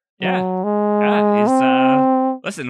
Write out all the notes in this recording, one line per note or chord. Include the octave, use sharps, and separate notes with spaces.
F#3
G#3
C4